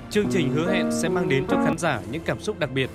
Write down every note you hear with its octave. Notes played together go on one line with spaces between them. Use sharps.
B2
A#3 D#4
F#3
A#3 C#4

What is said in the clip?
Chương trình hứa hẹn sẽ mang đến cho khán giả những cảm xúc đặc biệt.